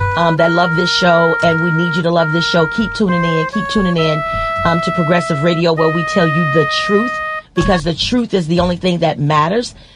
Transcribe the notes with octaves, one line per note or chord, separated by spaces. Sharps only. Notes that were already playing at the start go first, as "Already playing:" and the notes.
Already playing: B4
A#4
A#4
C5
C#5
E5
D#5
C#5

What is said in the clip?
um, that love this show and we need you to love this show. Keep tuning in, keep tuning in, um, to progressive radio where we tell you the truth because the truth is the only thing that matters.